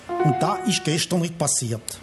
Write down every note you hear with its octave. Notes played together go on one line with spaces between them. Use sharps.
F4
F#4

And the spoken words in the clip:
Und da ist gestern nicht passiert.